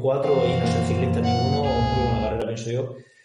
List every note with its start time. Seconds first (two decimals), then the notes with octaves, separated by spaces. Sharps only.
0.24 F#2 E3 F3 C4 F#4 F5
0.63 G2 A#3 C4
1.24 F#5
1.64 G#1 C#2 B2 G#4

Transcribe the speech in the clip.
cuatro y no ser ciclista ninguno, muy buena carrera, pienso yo,